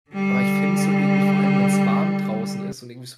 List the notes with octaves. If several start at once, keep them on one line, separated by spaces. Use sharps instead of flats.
D3 G3